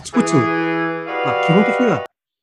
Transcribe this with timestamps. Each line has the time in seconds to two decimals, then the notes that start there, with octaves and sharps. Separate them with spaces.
0.13 E3 G#4
1.07 F#4 G4 B4 D5 D#5 F5